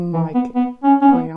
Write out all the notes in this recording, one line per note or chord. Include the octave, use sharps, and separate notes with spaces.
E3
B3
B3
C#4
C#4
B3